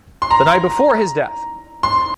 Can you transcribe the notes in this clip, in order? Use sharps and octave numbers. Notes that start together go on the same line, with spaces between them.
C6
A#5
C6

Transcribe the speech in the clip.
the night before his death.